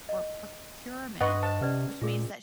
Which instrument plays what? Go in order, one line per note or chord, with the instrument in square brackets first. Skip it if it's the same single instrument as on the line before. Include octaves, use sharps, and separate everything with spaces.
[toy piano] D#5
[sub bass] G2 [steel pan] B4 D#5 F#5 [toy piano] C6 C#6 D#6
[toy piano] C5 D#5 [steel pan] A5
[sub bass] C3 [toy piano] C#4 B4 D5
[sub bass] A#2 [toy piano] F4 G#4 A#4